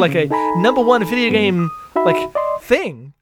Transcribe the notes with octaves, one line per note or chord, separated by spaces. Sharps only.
C#3
D#4 A4 G#5 A#5 B5
G2 B3
D#6
D#4 F#4 E5 B5
D5 D#5 C6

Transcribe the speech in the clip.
like a number one video game like thing.